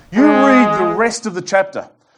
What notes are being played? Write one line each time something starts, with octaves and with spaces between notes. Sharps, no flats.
G#3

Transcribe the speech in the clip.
You read the rest of the chapter.